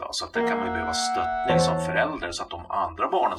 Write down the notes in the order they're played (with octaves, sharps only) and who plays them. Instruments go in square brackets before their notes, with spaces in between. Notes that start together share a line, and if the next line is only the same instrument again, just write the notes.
[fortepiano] A#3 [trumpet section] E5 F#5
[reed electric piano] E2 C#5 A5 [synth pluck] C5